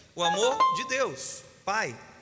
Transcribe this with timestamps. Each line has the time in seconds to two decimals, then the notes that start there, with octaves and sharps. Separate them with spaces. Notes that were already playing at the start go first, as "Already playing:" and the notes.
0.25 G#5
0.34 D5
0.42 A#4
0.51 A4
0.60 C6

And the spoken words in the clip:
O amor de Deus, Pai,